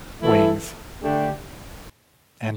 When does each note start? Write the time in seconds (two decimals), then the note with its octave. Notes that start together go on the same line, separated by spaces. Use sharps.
0.22 E3 A3 E4 A4
1.02 D3 A3 D4 G4